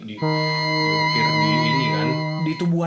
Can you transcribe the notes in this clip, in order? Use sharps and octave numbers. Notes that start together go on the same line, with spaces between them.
D#3 B5 C7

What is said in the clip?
di, diukir di ini kan. Di tubuh